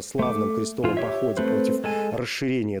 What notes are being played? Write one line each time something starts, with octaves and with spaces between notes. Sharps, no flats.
A3 D6
E3 F4
G4 C#5 E5
A3 C4 B4 C5
G#3 A4 G#5